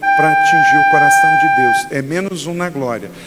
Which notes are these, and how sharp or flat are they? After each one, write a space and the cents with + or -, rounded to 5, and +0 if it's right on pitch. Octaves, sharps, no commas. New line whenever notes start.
G5 +15